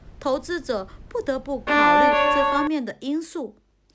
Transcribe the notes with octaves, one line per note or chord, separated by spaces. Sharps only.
D4
C#5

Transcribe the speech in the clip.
投资者不得不考虑这方面的因素。